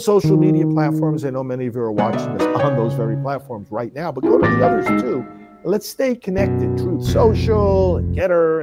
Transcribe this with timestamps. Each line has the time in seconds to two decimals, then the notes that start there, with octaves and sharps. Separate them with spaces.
0.24 D#3
1.98 A#2 G#3 F#5
2.13 B2 D3 E5
2.39 D4 D#4 F#4 B4
2.59 C#3 C#5 G5
4.23 E4 F4 G#4
4.42 A1 D6 A6 A#6
4.63 F#4 F5
4.86 G#3 D#4 E6 C7
6.38 F#2 B2
7.05 F1 B1 F2